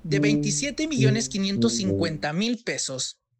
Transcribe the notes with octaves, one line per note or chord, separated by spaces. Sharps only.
D3
C3
A#2
G2